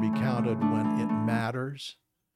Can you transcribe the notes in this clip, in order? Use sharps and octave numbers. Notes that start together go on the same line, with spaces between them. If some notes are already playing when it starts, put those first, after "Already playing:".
Already playing: E3 A3 D4
C#3
A3
A3 D4
E3
A3